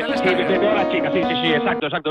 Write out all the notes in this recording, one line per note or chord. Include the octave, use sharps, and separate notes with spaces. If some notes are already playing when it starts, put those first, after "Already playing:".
Already playing: D#4
C#4
B3
C#4
A#3
D#4
F4
C#4
D#4
C#4
C#4
B3
A#3